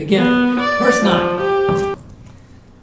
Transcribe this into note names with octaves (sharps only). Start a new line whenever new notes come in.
B3
D5
F3
G4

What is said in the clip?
again. Verse 9.